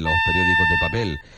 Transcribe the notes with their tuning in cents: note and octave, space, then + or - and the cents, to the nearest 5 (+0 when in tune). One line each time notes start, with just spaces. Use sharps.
A5 +30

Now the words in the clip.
los periódicos de papel